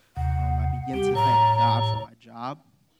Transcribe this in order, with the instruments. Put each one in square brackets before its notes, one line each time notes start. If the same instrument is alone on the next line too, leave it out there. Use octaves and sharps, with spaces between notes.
[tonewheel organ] D#2 C3 [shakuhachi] F#5
[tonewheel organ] G3 [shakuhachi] G4
[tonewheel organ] A2 C#5 [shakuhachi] A#5